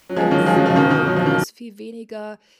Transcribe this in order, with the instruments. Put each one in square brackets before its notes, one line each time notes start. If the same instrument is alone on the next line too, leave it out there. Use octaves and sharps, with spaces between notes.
[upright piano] F#3
F3 G#3
D#3 F#3
F3 G#3
D#3 F#3
C#3 F3
B2 D#3
B2 D#3
F#3
F3
D#3